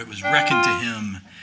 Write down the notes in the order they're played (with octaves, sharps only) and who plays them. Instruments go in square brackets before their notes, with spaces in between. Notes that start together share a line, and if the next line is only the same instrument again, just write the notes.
[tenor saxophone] D4 [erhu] G5
[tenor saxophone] F4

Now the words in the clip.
It was reckoned to him